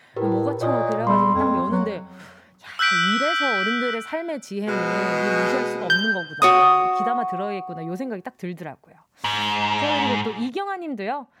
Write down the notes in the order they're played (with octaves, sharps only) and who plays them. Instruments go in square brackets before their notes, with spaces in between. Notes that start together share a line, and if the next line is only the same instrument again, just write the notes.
[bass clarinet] A2 [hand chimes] G4 A#4 B4
[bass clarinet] A#2 [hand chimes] C#5 D#5 D#6
[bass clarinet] G3 [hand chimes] B3 G#4 C6
[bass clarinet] F2
F#3
[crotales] E6 F#6 G6 B6 D7
[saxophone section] B2 G#3
[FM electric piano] G6
[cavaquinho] F#4 C#5 D#6
[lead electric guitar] G#2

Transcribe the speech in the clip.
모가청을 그래가지고 딱 여는데 야, 이래서 어른들의 삶의 지혜는 이 무시할 수가 없는 거구나. 기담아 들어야겠구나. 요 생각이 딱 들더라고요. 자, 그리고 또 이경아 님도요.